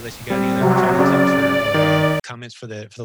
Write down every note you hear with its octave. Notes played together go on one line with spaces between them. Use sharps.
G3 C4
C3 F#3
C#3 D5
D#3